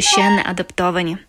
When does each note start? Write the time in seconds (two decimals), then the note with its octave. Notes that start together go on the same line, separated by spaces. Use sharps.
0.06 G#5
0.13 G4
0.20 A#5